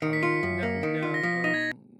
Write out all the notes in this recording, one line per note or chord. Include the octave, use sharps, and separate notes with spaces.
D#3 C#7
B6
F4 C#7
F#2
A#3
D#3
F4
A#6
F3 B6
D#4 A#6
G#6